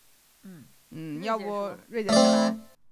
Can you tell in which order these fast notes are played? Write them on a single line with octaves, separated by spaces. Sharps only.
A3 D5 C4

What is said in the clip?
嗯嗯，要不瑞姐先来？